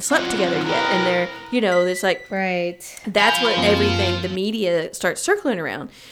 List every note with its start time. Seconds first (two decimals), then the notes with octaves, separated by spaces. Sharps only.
0.11 C4 C#4 F4 F#5
0.66 E4 A#4 B4 G5
1.72 B6
3.19 F3 F5 G#5 B5 G6
3.57 F#2 A#3 C4